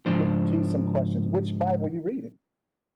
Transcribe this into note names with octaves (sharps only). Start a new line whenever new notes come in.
C#2 G#2 F3 D4 C5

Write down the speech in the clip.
get, tease some questions. Which Bible are you reading?